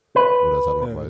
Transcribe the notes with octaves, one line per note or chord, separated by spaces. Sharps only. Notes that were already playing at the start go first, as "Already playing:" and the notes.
B4